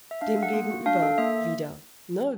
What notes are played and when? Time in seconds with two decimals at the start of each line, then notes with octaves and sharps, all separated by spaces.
0.11 E5
0.21 D4 F5
0.38 A4 F#5
0.53 A#3
0.70 F#4
0.86 D4 F5
1.02 A4
1.18 A#3 E5